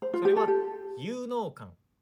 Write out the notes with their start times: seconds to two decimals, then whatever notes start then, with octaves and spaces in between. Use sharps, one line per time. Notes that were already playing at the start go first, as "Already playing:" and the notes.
0.02 C5
0.14 F4
0.25 G4
0.36 A4
0.48 G4